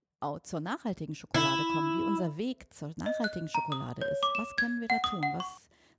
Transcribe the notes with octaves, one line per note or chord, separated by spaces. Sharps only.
E4
D#5
F#6
A#5
D#6
C#5
D6
E7
G#6
F#5
D#6
F#5
C#6